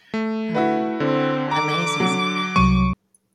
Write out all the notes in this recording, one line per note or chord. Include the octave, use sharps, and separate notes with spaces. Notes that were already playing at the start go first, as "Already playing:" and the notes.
A3
E4 F#4 B4
D3 C4
A#5 D6
F#3
C2 C3 F#3 C#6 D#7